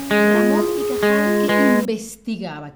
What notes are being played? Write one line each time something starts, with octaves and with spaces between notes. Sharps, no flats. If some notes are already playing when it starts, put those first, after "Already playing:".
Already playing: C#4
G#3 G#4
F4
G#4
G#4
G#3 G#4
F4
G#3 B4